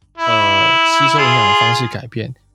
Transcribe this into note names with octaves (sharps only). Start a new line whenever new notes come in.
E4
F4 G#4